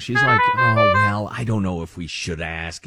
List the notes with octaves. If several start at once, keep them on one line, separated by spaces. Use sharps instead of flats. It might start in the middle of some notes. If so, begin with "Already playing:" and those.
G#4
A4
B4
C5
D5
C5